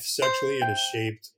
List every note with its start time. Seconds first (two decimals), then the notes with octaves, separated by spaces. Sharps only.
0.22 C5
0.62 G5